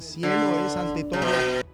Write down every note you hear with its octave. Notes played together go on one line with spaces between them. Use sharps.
D3
C#3
B2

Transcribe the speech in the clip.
cielo es ante todo